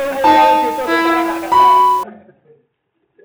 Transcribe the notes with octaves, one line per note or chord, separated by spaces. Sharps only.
D#4 A5
E4
F#4 B5